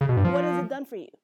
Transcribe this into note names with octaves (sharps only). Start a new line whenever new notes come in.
C#3
B2
G2
F3